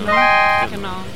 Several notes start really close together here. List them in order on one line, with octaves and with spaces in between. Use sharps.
D#5 C6 G5 G#5